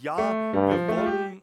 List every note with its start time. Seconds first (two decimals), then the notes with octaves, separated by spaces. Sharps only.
0.18 A3
0.53 G2 G3
0.71 F3
0.88 A3
0.97 F4
1.06 G4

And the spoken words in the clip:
Ja. Wir wollen